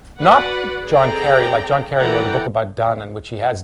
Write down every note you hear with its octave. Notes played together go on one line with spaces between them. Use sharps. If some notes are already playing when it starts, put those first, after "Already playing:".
F#4 B4 D5 F#5
C4 G#4 A4 D5 G5 A#5
E3 A4 D5 F#5 G5 A#5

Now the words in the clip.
not John Carey, like John Carey wrote a book about Donne in which he has